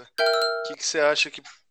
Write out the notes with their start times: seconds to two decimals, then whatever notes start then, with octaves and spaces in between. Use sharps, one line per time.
0.18 A#4 E5 G5 G6
0.26 F6
0.34 E6
0.42 F6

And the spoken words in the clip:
O que, que você acha que